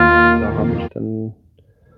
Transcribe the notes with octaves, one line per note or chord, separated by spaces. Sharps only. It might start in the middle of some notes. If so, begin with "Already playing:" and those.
Already playing: D#2 D#3 A#3 F4
F2 D#3 A#3 F4